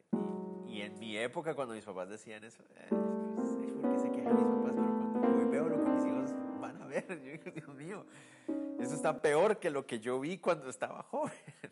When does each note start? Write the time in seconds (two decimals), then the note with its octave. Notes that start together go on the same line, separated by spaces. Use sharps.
0.13 F#3 G#3
2.91 G3 A3
3.37 A#3 C4
3.83 B3 C#4
4.26 A#3
4.30 A3 B3
4.77 A3 B3
5.15 B3
5.23 A#3 C4
5.69 D4
5.78 D#4
5.86 C4 D4
8.48 C#4 D#4
8.79 B3 C#4